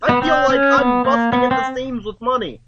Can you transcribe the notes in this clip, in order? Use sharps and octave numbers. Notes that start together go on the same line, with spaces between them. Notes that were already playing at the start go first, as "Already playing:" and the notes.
B3
C4
C#4
B3
A#3
B3
C4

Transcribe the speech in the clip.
I feel like I'm busting at the seams with money.